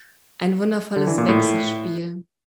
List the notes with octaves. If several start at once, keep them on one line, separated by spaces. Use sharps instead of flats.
D3
E3
A#2
A2